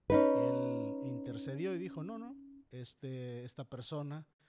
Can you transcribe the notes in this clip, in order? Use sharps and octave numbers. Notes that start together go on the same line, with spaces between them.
C#4 D#4 B4